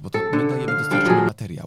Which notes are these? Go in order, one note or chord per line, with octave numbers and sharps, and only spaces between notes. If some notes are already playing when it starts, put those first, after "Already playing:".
A4
D3
F5
G3 D4 F5 G5
F3 F#3 G#4